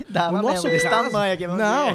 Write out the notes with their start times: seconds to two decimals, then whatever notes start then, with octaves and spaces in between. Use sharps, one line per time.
0.66 B4 B6